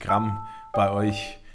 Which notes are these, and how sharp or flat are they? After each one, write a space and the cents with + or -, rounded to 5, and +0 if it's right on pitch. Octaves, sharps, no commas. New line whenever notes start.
A5 +0 E6 +0
D5 +0 G5 +5 D#6 +0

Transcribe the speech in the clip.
Gramm bei euch